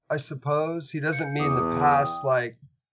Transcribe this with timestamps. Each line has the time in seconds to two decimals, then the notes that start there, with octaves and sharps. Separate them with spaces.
1.08 F5 G6 C#7
1.39 E2 D6 D#6
1.85 G5 D#6